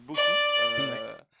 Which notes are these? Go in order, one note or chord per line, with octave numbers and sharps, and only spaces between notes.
D5